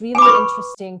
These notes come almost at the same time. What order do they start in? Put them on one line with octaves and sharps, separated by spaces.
G#5 D6 B5 B4 C#6